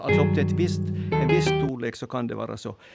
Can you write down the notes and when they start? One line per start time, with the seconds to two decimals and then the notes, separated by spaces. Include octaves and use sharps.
0.08 G2 D#3 F#3 G#4
1.12 D#2 D#3 F#3 A4
1.29 G#4
1.46 G4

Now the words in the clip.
Alltså upp till ett visst, en viss storlek så kan det vara så.